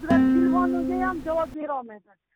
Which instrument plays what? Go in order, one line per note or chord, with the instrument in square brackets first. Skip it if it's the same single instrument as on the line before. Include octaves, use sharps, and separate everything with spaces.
[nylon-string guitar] C4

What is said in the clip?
telefoniga ham javob berolmaydi